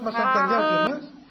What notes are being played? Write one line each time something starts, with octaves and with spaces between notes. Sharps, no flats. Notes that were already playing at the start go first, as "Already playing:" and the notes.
A#3
C4
C#4
C4
D#4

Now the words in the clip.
μας αγκαλιάζει εμάς;